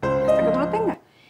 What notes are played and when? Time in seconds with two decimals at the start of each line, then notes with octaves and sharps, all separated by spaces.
0.03 C#2 C5
0.28 D#5
0.41 F3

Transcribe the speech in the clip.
hasta que no lo tenga.